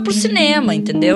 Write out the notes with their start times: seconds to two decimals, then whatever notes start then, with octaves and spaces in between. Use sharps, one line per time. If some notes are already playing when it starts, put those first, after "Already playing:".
Already playing: A3
0.11 G#3
0.39 D#4
0.66 G#3
0.95 D#4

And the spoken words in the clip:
pro cinema, entendeu?